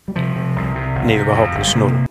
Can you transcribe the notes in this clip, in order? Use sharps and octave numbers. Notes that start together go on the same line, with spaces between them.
G3
C3 F3
C3
C2
C3
G1
C3
F2
G1
G3
C3 A#3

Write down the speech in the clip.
Nee, überhaupt nicht. Null.